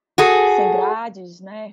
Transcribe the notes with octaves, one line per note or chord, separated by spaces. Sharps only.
F#4 G#4 A4